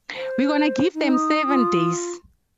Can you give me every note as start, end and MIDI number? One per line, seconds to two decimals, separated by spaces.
0.14 0.86 72
0.94 1.43 63
1.13 1.92 87
1.47 2.12 65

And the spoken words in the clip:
We're going to give them 7 days